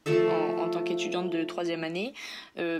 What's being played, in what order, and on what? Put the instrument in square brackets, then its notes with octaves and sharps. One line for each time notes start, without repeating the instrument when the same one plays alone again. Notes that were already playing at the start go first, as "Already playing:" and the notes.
[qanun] F3 A3 A4 E5